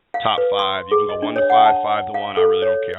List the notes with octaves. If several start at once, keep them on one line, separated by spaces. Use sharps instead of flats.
F5
B4
C6
G#4
D#5
D4
C#5
F#5
A5
F5
A4
C#5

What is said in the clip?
top five. You can go one to five, five to one. I really don't care.